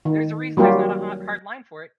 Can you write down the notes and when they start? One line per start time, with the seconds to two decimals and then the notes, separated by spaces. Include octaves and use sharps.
0.05 D#3
0.57 F#3 G3 A#3 F4 G4